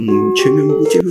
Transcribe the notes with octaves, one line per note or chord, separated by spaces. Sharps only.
F#4
G4
A4
A#4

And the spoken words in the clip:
ну, чем я могу тебе